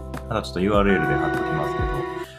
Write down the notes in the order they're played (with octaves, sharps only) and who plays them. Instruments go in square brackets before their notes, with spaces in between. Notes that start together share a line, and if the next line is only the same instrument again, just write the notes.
[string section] E3 [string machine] F4 B5 A#6 [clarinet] F#4 [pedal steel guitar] F#5